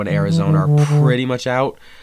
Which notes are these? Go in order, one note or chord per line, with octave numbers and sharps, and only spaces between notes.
D#3
E3
D#3
D3
D3